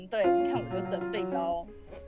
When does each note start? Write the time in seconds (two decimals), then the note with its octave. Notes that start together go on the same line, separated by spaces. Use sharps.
0.24 C#4 F4
0.40 C#4
0.54 A#2
0.71 F#3
0.85 F#3
1.01 F4
1.16 F#3
1.32 C#4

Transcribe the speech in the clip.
对，你看我就生病喽。